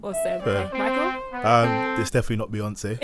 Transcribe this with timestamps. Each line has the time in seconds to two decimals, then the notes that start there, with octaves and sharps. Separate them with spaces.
0.13 E5
0.42 C4 D5
0.72 C4 C5
1.32 B3
1.62 C4 A4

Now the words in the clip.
Awesome. Fair. Okay, Michael. Um, it's definitely not Beyonce.